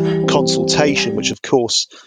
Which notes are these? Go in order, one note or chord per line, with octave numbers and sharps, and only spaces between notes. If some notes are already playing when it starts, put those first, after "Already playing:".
Already playing: E3 G3
C4
G3
G3
C3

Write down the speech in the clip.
consultation, which of course